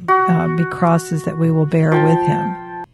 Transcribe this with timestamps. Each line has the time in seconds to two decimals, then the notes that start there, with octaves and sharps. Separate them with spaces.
0.08 F#4
1.92 F3 G5 A5